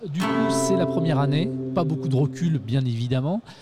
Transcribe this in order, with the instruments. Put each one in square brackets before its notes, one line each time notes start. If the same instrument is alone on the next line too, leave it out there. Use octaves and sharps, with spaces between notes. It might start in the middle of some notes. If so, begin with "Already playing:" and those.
[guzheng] F#2 A3 E4 [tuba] C3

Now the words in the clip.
Du coup, c'est la première année, pas beaucoup de recul bien évidemment.